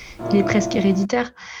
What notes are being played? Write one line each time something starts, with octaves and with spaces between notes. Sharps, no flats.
C2 A#2 E4
F4
D4 E4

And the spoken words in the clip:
il est presque héréditaire.